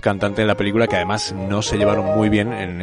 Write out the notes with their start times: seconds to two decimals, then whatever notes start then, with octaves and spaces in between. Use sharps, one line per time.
0.19 A#2
0.27 G#2
0.87 G#4
1.26 F#2
1.37 A#2
1.47 G#2
1.66 C#3 A#4
1.80 D#5
1.86 D#3
1.92 C#5
2.06 D#5
2.46 D#3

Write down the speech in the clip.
cantante en la película, que además no se llevaron muy bien en